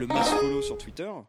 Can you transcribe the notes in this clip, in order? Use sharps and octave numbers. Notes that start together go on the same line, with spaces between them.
D#4
A#3
C4
D#4
G#4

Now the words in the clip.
Le mass follow sur Twitter,